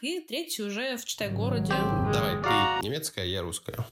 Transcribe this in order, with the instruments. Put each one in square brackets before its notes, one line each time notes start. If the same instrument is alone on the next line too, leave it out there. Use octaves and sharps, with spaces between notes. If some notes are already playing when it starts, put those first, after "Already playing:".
[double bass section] G#1 C#3 F#3
[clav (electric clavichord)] C4 G4
[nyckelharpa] G#3
[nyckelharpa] F#4 A#5 [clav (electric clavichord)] D5 F5